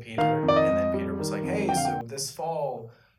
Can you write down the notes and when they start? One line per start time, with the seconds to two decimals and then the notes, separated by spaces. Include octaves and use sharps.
0.18 D#3 F5
0.43 F2
0.48 D5
0.56 D#5
0.68 F2
0.94 G3
1.19 D#3
1.43 F2
1.69 D3 G5
1.77 F5
1.85 G5